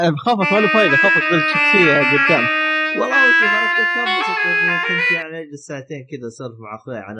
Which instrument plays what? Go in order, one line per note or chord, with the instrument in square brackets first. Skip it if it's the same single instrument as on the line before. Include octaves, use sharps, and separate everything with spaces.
[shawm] D4
D#4
E4
D#4
D4
C#4
D4
C#4
D4
D#4
E4
F4
F4
F#4
A4
G#4
F4
A#4
B4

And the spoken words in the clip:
خافك ما له فايدة خافك ظل شخصية قدام. والله شوف أنا كنت أنبسط إني كنت يعني أجلس ساعتين كذا أسولف مع أخوي عن